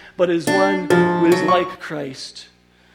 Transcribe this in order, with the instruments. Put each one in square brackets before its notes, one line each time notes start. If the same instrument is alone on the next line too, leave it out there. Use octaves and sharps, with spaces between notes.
[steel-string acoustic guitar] D4
[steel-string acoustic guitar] G#2 [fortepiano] F3
[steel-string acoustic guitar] F#3
[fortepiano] C#6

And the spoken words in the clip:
but is one who is like Christ,